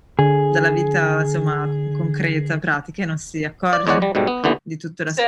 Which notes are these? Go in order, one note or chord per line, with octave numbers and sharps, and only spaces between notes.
D3 G#4
D5
E2 G#3 C#5 D5 F#5
G3
G#2 B2 G3 A3
B3
D#2 D3 E3 B3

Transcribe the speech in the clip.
dalla vita, insomma, concreta, pratica e non si accorge di tutto l'aspetto.